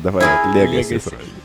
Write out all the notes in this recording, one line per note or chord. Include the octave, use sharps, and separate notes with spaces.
E4 G#4 A#4